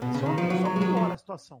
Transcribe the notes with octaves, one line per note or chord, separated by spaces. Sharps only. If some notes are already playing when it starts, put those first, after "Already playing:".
B2
C#3
D#3
F3
F#3
F#3
G#3
F#3
F3